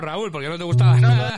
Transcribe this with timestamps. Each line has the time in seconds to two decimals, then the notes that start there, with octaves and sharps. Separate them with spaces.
0.71 B2